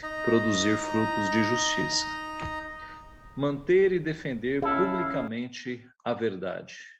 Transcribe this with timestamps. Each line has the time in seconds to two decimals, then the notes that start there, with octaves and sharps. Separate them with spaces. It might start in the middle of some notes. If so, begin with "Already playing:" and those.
0.03 D#4 D#5 A#5
4.62 C#4 E4 G#4 A4 F5